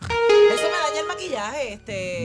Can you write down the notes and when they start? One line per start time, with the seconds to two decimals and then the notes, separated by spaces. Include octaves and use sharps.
0.10 A#4
0.29 G#4
0.57 D#5